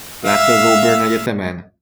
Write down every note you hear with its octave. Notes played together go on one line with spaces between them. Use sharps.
E5 F5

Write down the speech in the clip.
Láttad az Auburn egyetemen?